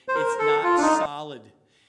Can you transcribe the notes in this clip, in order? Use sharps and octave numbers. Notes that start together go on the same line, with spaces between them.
C5
A#4
A4
F4
D4
D#4